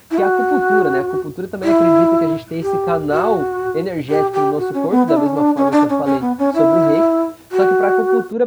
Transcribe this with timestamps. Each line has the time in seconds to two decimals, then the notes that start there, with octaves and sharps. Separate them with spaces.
0.11 E4
0.18 F#4
1.64 E4
2.62 G4
3.11 F#4
4.10 G4
4.33 G4
4.58 F#4
4.74 C#4
4.91 B3
5.08 E4
5.17 D4
5.26 C#4
5.37 D4
5.57 C#4
5.72 D4
5.90 C#4
6.05 C#4
6.21 B3
6.39 C#4
6.55 E4
7.52 F#4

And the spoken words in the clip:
que é a acupuntura, né? A acupuntura também acredita que a gente tem esse canal energético no nosso corpo, da mesma forma que eu falei sobre o reiki. Só que para acupuntura,